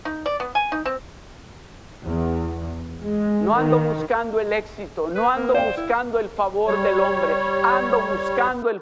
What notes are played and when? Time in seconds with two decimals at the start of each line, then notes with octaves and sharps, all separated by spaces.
0.05 D#4
0.26 D5
0.40 B3
0.55 G#5
0.72 D#4
0.85 C4
2.04 E2
3.01 G#3
3.55 D#3
5.16 B4
5.36 A#3
5.54 C5 D5 F5 G5
5.77 E4
6.67 G3 C#5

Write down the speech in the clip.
No ando buscando el éxito, no ando buscando el favor del hombre, ando buscando el